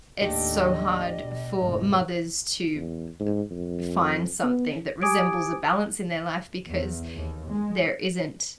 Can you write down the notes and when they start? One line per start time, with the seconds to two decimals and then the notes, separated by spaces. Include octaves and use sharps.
0.21 D#2 A2 A3 D4 G4 D#5
1.20 B2
1.56 F1 G#2
2.75 E2
3.20 G#2
3.51 F2
4.43 B3
5.02 G4 G#5 D6 D#6 G#6 D7
6.67 E2
7.15 D#2
7.49 G#3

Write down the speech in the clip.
it's so hard for mothers to find something that resembles a balance in their life because there isn't